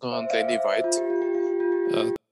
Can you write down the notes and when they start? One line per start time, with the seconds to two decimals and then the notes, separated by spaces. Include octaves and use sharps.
0.12 C5 E5
0.30 D5 F5
0.48 C5 E5
0.84 F4
0.97 G4
1.10 F4
1.22 G4
1.35 F4
1.47 G4
1.60 F4
1.72 G4
1.85 F4
1.97 G4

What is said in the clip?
noch einen Lenny White, äh,